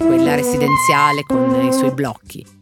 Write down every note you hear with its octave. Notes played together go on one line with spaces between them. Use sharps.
E4
B3
C6
C4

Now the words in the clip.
quella residenziale con i suoi blocchi,